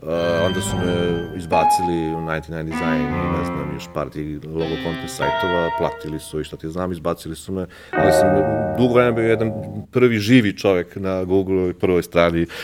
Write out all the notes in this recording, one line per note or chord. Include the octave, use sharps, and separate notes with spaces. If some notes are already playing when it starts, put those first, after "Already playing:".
G#1 G3 G6
A1 C3
G#5
B3
F2
C4 G4
A#4 E5
D#2 D#4 F#4